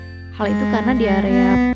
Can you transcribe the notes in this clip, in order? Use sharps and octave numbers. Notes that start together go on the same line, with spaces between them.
G#3
G#3
B3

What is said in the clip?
Hal itu karena di area